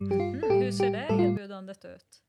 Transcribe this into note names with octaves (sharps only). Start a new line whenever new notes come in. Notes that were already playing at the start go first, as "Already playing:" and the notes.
Already playing: G2 G3
G4
F4
A4
A2 G3 G4
G4
A2 G3 A4
F4